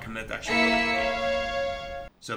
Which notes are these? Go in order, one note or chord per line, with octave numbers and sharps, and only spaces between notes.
A#3 E4 E5 E6 B6 C#7
C#5 F5